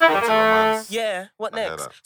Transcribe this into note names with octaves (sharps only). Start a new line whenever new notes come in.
E4
D#3
G3
A#3
A3